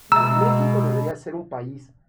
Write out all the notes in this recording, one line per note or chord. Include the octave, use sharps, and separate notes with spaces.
B2 G#3 E5 A#5 E6